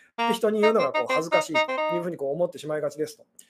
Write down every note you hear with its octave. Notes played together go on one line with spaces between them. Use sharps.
A#3
D#4
C4
D#4
C4
D#4
D#4
C4
D#4